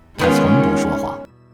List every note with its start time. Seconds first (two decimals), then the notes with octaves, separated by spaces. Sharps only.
0.19 D#3 G#3 B3 C#4 F4